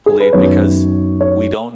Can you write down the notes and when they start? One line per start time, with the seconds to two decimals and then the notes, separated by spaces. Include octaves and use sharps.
0.06 G#4
0.20 B4
0.33 F#2 D#3 F#3 B3 C#5
1.21 C#5